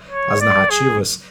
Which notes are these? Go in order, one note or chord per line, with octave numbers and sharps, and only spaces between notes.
C#5
D5
G#4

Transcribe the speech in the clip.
as narrativas.